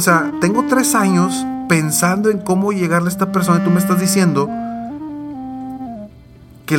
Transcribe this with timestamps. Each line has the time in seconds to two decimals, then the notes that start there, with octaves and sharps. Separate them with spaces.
0.09 D#4
0.20 D4
0.31 D#4
0.53 D4
0.97 C4
1.73 G#3
1.84 A#3
2.23 G3
2.28 G#3
2.71 G#3
2.83 G3
2.96 F3
3.08 G3
4.47 A#3
4.90 D4
4.99 D#4
5.09 D4
5.34 C4
5.78 C4
5.87 A#3
5.96 G#3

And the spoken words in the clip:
sea, tengo tres años pensando en cómo llegarle a esta persona y tú me estás diciendo que